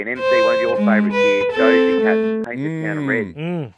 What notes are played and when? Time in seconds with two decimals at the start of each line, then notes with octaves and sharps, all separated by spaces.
0.20 C5
0.76 G#3
1.12 B4
1.52 C4 A4
2.01 A3